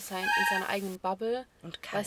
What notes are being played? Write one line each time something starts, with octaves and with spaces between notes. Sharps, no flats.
G#5 A#5 G6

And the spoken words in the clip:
sein, in seiner eigenen Bubble, Und kalt.